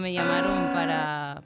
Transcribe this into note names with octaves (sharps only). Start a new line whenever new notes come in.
B3 C#4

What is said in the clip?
me llamaron para,